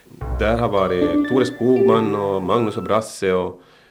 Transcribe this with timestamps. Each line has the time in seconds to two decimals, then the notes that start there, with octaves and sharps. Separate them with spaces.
0.21 B1
0.77 D5
1.02 D4
1.25 A6
1.76 G4
1.92 D3
2.50 E6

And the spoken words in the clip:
Där har varit Tore Skogman och Magnus och Brasse och